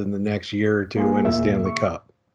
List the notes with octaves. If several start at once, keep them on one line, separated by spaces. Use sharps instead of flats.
A#3 F4 G#4
D#2 A#2 E5
C#6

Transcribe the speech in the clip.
in the next year or two win a Stanley Cup.